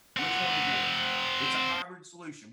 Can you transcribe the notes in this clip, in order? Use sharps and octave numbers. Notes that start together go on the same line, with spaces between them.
C4 F#5